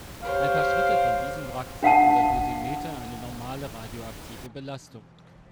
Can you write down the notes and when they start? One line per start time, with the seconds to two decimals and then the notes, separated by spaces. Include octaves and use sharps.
0.23 G4 C5 C#5 F5
1.83 D4 F5 F#5 A5